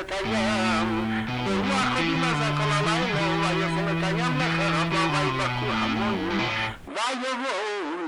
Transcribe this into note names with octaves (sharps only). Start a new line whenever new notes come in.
A2
B2
G2
G2
B2
E3
E3
D3
E3
F#3
D3
E3
D3
E3
E3
D3
C3
B2
A2
A2
F#2
G2
B2
A2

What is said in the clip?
את הים, ברוח קודים עזה כל הלילה, ויושם את הים לחרבה, ויבקעו המונים, ויבואו